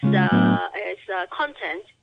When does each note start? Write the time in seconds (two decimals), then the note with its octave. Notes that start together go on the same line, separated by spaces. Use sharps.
0.03 C#3 G#3 C#4 F4
0.31 A2 F#3 B3 D4